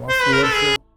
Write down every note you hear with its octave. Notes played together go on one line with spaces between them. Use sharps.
C5
B4
A#4
A4
G#4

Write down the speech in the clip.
uma força,